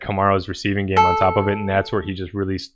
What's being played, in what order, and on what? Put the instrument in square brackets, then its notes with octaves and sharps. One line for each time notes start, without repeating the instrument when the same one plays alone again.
[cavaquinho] A4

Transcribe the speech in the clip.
Kamara's receiving game on top of it, and that's where he just really